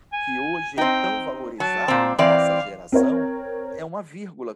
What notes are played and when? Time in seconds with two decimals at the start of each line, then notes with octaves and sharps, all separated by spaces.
0.13 G#5
0.78 C4 D#4 G5
1.60 F#3 A5
1.88 A#2 C4
2.19 E3 C4 D5 F5
2.92 C4 A#4 C#5